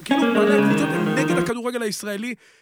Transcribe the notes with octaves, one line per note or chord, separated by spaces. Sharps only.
C#4
A#3
G#3
G#3
C#3
D#3
D#3
F3
D#3
D#3
F3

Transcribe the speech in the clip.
כאילו בעלי הקבוצות הם נגד הכדורגל הישראלי.